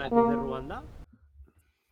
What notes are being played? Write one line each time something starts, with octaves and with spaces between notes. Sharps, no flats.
A#3